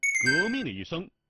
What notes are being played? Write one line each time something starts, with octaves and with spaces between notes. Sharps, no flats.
C#7
C7
G6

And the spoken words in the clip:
革命的一生、